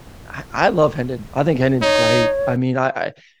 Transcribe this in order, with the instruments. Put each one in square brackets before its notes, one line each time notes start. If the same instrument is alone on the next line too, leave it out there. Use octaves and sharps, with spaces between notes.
[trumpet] D#4 [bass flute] C#5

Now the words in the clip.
I, I love Hendon. I think Hendon's great. I mean, I, I